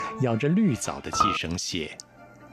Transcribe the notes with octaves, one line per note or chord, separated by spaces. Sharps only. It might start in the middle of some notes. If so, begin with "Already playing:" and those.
Already playing: C#6
E6
D#6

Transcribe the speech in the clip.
咬着绿藻的寄生蟹，